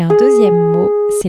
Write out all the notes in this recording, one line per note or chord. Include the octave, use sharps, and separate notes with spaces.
G#4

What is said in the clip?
un deuxième mot, c'est